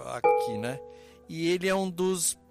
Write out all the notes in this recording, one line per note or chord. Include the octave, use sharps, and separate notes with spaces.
A4 B4 G#5